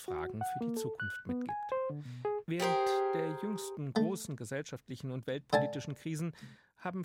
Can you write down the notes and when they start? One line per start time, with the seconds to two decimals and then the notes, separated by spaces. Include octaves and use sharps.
0.08 F#4
0.41 F#5
0.61 A#3
0.77 A4
1.00 F#6
1.29 B3
1.49 G#5
1.72 C5
1.90 D3
2.05 B2
2.25 G#4
2.60 G4 G#4 A#4 C5
3.96 A3
5.53 D3 G#5 A5